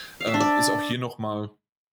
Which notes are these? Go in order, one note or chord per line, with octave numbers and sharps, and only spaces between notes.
F5
E5
D4
D5